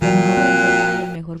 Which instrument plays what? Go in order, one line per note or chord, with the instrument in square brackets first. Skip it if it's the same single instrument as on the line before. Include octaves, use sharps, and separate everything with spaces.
[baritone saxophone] A#2 [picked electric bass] E3 F#3 [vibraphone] F#4 D5 G5
[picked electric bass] C4 [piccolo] F#6